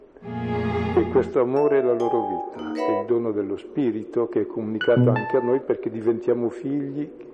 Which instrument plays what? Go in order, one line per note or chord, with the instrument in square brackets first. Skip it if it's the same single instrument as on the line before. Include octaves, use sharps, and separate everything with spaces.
[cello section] F2 A#2 A3 A#3 G#4
[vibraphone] E5
D5 G5 G#5
A#3 D#4
A#4 B4 C#5 E5 F#5 B5
[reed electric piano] F#6
B2
A5